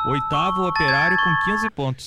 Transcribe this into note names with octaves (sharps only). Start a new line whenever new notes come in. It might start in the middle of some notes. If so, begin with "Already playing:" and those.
Already playing: A5 E6
C#6
A5 A6
G#6
A6
C#6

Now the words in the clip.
Oitavo, o Operário com 15 pontos.